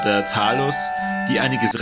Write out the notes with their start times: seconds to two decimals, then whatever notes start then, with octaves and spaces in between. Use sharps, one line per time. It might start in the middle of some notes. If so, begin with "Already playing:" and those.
Already playing: E5 G5
0.16 G3
0.44 G3 F#5 A5
0.71 G3
0.99 G3
1.28 D4
1.55 D4 F#5 A5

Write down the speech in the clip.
der Talos, die einiges